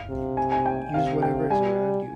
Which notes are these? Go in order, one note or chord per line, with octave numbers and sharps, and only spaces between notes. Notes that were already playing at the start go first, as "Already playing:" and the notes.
Already playing: F5
C3
G#5
G#5
G5
C3 F5
G5
G3 G#5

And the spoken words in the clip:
Use whatever is around you.